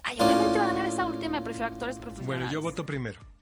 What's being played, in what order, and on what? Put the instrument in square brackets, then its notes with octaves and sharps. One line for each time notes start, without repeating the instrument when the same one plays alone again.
[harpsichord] A2 A#3 C#4 D4 F4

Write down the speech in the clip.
Ay, obviamente va a ganar esta última, prefiero actores profesionales. Bueno, yo voto primero.